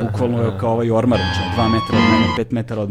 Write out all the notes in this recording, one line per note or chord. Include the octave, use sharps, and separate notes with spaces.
F2 G#5 G6
C#6
F2 D#3 F3 A#3 B5 C6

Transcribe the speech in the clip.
Bukvalno je kao ovaj ormar, znači na dva metra od mene, na pet metara od